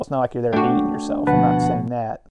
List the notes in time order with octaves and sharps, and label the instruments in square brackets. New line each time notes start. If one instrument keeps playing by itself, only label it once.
[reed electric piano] A3 G5 [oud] D4 F#4
[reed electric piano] D2 B4 A5 [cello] B2 F3 [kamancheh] F#5